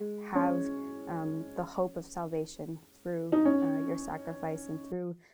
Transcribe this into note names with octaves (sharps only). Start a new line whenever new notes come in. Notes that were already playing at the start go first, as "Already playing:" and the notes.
Already playing: G#3
C#4
D#4
C#4